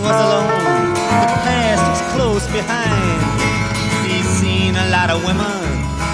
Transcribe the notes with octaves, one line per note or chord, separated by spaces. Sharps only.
A3
A4
F4
A#3
C5
C#5
B1 G#2 G#3 C#4 A4